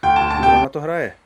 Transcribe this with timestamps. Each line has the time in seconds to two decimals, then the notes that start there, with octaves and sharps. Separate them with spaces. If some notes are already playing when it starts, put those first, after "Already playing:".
0.03 D2 G5
0.16 D2 A5
0.31 A5
0.39 C3 G5